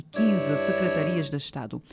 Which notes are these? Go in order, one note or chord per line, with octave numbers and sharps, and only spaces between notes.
G2 D4 E4 C#5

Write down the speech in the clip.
15 secretarias de Estado.